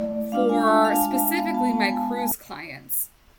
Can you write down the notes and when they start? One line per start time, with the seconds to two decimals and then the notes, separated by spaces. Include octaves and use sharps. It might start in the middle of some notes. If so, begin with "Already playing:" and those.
Already playing: A3 E4 D5
0.32 G#3 D4 F4 F5
0.49 G#5
0.67 A5
0.85 F5
1.11 E5
1.37 G#3 B3 F4 F5
1.55 A5
1.72 A5
1.89 G#5